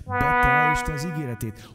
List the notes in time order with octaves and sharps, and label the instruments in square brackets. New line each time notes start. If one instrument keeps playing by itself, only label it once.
[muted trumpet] B3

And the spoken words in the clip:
betel Isten az ígéretét?